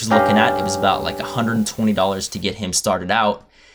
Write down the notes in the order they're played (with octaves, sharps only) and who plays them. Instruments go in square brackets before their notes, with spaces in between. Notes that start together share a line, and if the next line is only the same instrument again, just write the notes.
[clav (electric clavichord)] G2 C#4 G4 F5 A#5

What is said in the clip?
was looking at. It was about like $120 to get him started out.